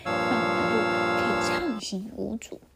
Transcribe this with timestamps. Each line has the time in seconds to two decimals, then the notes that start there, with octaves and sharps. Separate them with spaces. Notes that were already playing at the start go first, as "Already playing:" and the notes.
0.06 G2 A#2 F3 C#5 F5 E6